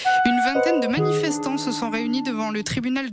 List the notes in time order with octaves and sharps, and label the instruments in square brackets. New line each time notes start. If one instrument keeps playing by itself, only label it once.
[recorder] F#5
[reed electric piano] B4 C5 D#5
[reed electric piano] D#3 [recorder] G#4
[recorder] D4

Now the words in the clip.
Une vingtaine de manifestants se sont réunis devant le tribunal